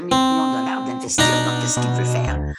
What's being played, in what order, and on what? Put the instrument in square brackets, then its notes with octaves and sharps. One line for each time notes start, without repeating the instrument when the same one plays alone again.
[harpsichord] C4
[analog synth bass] B2 [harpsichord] D4 D#4 A#5
[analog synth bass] B2
D2